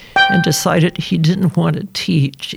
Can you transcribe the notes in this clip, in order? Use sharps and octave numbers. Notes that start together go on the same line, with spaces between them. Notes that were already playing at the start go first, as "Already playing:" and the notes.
G5